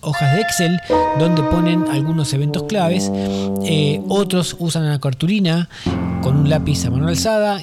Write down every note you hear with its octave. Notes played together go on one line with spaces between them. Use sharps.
F5 A6
D#4 B4 D#5 A#5
D3
G2
F#3
F2 A2 C3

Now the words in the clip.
hojas de Excel donde ponen algunos eventos claves, eh, otros usan una cartulina con un lápiz a mano alzada